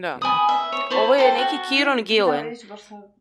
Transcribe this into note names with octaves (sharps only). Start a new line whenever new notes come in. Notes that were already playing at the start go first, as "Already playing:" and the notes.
G#5 B5 D#6
E5
C#5
E4 C5 A5
A4 C5 G5 A5
F#4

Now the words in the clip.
Da. jel? Ovo je neki Kieron Da, Gillen, sad.